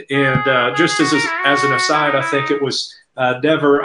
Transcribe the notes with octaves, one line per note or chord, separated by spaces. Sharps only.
G#4
G#4
G#4
F#4
A#4
E4
F#4
E4
D#4
E4
D#4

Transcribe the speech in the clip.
And uh, just as as an aside, I think it was uh, Dever.